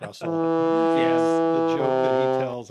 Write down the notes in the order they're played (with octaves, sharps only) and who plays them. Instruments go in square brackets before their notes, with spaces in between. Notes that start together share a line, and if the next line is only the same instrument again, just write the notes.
[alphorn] E3
C3